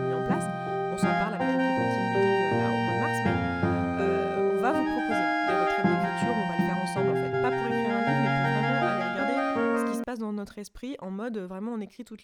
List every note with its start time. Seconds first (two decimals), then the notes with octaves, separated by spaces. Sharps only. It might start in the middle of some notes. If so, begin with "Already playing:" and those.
Already playing: C3 D#5 G5
0.29 F3
0.66 G4
1.02 F3 F5 G#5
1.40 C4 G5 A#5
1.58 G5 A#5
1.77 A#2
2.15 G3
2.51 A#2
2.88 A#2
3.25 F2 F5 G#5
3.63 F2 D#5 G5
3.99 G3
4.36 G3
4.73 D#4 A#5
4.86 G#5
4.97 G5
5.10 D#4 F5 G#5
5.47 G4 D#5 G5
5.66 F5 G#5
5.84 F3 F5 G#5
6.03 G5 A#5
6.22 F3
6.59 F3
6.96 C3 F5 G#5
7.14 F5 G#5
7.33 C3 F5 G#5
7.51 G5 A#5
7.69 A#3 G5 A#5
7.89 F5 G#5
8.06 C#3 G5 A#5
8.25 F5 G#5
8.44 A#3 G5 A#5
8.62 F5 G#5
8.73 G#5
8.81 F4 D#5 G5
9.00 F5 G#5
9.18 C#4 F5 G#5
9.37 D#5 G5
9.55 A#3 A#4 C#5
9.73 C5 D#5